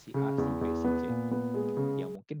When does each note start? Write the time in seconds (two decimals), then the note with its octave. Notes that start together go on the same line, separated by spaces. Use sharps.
0.14 C#3
0.38 E2
0.61 E2
0.84 B3
1.08 A#2
1.31 B3
1.54 G#3
1.77 C#3